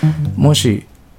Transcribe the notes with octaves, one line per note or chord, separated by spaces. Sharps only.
D#3
E2
D3
G2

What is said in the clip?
もし